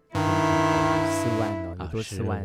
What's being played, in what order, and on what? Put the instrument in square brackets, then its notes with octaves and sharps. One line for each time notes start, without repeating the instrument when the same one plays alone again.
[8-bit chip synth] G2 [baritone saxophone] D#3 [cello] E4